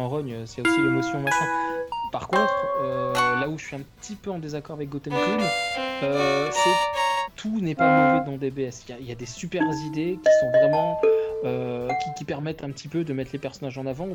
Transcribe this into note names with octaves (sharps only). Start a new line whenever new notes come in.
E4 F5
B4 G#5
A#5
C4 C5 C#5
D4 F#5 C#6
B3 D4
F5
C4
F#4 D5
D5 A#5
C#5 A#5
C4 F5
D#4
D#5
D#5
A5
A4
F#5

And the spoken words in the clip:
en rogne, c'est aussi l'émotion machin. Par contre, euh, là où je suis un petit peu en désaccord avec Gotenkun, euh, c'est que tout n'est pas mauvais dans DBS. Il y, y a des super idées qui sont vraiment. Euh, qui, permettent un petit peu de mettre les personnages en avant.